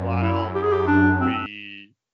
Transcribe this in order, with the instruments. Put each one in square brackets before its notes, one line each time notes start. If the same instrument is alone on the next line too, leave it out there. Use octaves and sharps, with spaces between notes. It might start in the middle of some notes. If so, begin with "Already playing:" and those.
Already playing: [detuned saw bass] F#2
[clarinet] E4
G4
G#4
G4
D4
C4